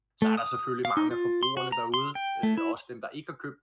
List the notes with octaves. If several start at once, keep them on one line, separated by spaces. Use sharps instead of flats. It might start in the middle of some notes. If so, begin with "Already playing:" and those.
A3
D#6
F5
D#4
F4
C6
F#4
A#5
C6
G5
A3
E4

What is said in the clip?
så er der selvfølgelig mange af forbrugerne derude, øh, også dem, der ikke har købt